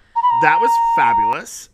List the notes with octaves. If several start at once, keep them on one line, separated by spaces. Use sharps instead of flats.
A#5
B5
A#5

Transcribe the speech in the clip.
that was fabulous.